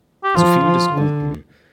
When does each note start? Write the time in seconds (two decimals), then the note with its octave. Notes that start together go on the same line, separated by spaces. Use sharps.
0.24 G4
0.36 F3 F4
0.65 F3
0.94 D3